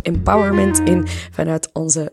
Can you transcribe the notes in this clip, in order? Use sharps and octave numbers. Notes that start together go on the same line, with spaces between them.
F2
G4
F4
D#4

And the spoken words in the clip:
empowerment en vanuit onze